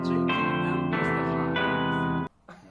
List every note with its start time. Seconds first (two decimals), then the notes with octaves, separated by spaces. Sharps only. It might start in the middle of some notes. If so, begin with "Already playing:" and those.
Already playing: F2 C3 F3
0.29 F2 D3 A3 C5
0.93 E2 C3 E3 A3
1.56 E2 C3 G#3 B4